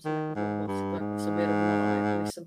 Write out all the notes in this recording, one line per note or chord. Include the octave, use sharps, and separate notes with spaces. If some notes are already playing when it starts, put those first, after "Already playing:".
D#3
G#2
G2
G#2